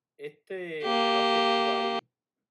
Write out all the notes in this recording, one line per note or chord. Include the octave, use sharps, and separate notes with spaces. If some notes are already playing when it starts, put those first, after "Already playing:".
A#3 G4